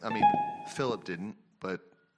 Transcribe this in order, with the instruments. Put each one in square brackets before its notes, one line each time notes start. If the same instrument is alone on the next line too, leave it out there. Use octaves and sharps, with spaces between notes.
[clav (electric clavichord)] A5
G#5
G#5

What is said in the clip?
I mean, Philip didn't, but